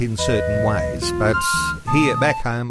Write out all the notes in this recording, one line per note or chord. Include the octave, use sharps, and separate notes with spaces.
E2 B4 D#5
E1 B1
F4
C6 F6
D2 E3
B2 D#3 A3 A5 D#6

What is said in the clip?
in certain ways, but here back home